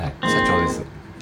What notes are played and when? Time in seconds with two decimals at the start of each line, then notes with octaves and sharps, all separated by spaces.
0.23 F3 A#3 C4 D#4 G#4